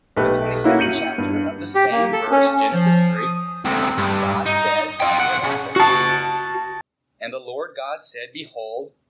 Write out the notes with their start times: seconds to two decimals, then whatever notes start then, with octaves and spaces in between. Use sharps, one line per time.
0.17 B1 A3 G4 B4
0.64 A#3 C#4 E4 F#4
0.79 G6 C#7 D#7 F#7
1.18 G2
1.75 G4
1.91 A#3
2.13 A4
2.31 C#4
2.73 F3
3.16 D#6
3.65 D2 C3
3.98 G2
4.46 D#4
5.00 F4 G5
5.18 B1 F#5
5.44 C#3
5.76 F#4 A5